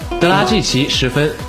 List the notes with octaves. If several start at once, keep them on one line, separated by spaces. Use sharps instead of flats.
F4
F4
D3
F#4